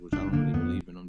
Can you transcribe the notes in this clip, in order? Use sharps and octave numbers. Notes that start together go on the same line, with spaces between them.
F#1 D4
D3 A#3
F2 B3